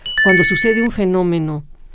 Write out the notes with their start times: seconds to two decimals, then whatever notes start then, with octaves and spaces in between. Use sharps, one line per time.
0.06 F#7
0.18 A6
0.29 C#7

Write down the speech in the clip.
cuando sucede un fenómeno